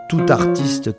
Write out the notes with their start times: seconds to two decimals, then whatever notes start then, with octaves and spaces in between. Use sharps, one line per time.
0.19 F3
0.39 F3
0.59 C#3